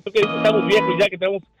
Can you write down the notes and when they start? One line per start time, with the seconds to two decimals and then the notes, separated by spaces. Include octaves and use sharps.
0.22 E3 A#3 C#4 D#5
0.72 B4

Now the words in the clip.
tú que dices, estamos viejos ya que tenemos,